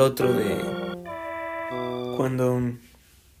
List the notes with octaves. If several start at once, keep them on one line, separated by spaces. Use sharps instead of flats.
F3 G3 G4 A#4 C#6
E4 D5
B2 D6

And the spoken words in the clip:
otro de cuando